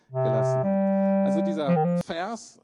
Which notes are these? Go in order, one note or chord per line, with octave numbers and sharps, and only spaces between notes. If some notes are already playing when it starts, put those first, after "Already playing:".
C3
G3
F3
D#3
F3